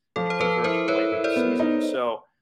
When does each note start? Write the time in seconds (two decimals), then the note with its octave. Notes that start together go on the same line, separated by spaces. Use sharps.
0.16 F3 A4
0.30 C5
0.40 F3 A4 B4
0.64 E4 A#4 C5
0.88 E4 B4 C#5
1.12 E4
1.24 C5 D5
1.36 B3
1.60 D#4